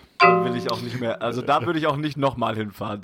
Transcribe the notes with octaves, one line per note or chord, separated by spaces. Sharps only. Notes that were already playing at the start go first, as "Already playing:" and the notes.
F3 F#4 G4 F5 C6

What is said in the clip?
Da will ich auch nicht mehr, also da würde ich auch nicht nochmal hinfahren.